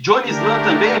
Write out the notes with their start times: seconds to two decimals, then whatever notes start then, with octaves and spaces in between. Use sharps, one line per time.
0.23 D3 A3 D4 G4 A#4